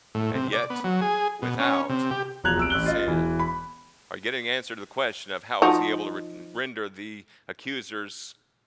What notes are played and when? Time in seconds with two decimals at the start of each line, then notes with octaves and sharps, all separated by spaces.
0.15 A2
0.35 C3
0.53 D5
0.70 B3
0.84 F#3
1.01 G#4
1.42 B2
1.59 C#4
1.89 C3
2.11 G4
2.44 E1 F3 A#5 F#6 G#6 F7
2.57 C2 E6 D7
2.70 A1 E6 F#6 G7
2.86 F4 D#5
3.06 E1 E3
3.39 B5
5.62 F3 D#4 F#4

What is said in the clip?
and yet without sin. Are getting an answer to the question of how is he able to re- render the accuser's